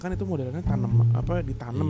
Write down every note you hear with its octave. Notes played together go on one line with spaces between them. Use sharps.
G2
A#2 G3
A#2
D1 C#4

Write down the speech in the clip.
kan itu modelnya tanam apa ditanam